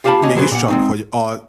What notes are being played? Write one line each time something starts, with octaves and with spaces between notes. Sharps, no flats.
F4 G4 F5 G#5 A5 B5
A#3 C#4 F#4 C#5 D#5
D3 F#3 B3 F#4 G#4 C5
A#2 F#5
G#3 C4 D#4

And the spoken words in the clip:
Mégiscsak, hogy a